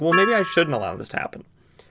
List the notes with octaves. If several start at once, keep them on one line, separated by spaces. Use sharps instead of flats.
C#6 E6 G#6 A6 D7 F7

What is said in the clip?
well, maybe I shouldn't allow this to happen.